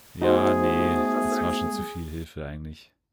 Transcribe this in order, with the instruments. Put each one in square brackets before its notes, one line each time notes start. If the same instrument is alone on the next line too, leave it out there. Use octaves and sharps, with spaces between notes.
[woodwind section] A3 B3 [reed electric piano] D#4 F#4 C5 [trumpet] G#4